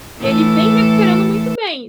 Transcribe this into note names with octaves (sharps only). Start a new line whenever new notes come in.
A2 E3 A4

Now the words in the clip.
ele vem recuperando muito bem.